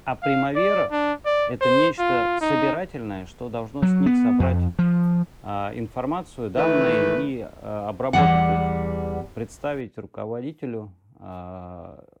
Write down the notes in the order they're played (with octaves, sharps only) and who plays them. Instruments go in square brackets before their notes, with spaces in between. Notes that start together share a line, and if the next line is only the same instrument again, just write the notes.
[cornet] F5
D5
D4
D5
C5
F4
D#4
[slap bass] F#3
B3
F2
F3
[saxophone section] D#3 E3 A3 B4
[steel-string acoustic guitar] E2 G3 F#5